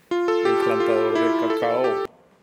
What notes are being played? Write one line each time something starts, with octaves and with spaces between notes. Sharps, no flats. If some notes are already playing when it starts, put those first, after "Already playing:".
F4
A4
G4
G4
F4
E4
A4
G4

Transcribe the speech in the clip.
el plantador de cacao,